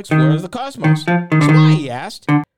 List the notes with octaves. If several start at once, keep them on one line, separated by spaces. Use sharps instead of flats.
D#3
D#3
F3
D#3
D3
D#3
D3